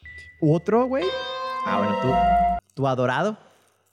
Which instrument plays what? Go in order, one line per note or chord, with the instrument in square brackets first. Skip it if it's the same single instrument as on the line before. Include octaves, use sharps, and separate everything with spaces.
[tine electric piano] D#2 B6
[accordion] B3 [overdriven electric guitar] C5 [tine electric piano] C6
[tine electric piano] G3 A#3 B4 [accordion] E5 A#5
[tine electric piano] A1 F3 F#3 [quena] F5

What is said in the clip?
Otro, güey. Ah, bueno, tú, tu adorado.